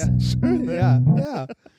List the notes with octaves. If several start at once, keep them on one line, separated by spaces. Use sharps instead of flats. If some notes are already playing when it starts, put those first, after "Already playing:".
E1 B1
B3
B2
D3 E3 F3 A3